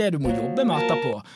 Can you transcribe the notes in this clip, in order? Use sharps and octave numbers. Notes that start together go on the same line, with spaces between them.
F3 F#3 G#3 A#3
A#4 A5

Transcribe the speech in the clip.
det du må jobbe med etterpå.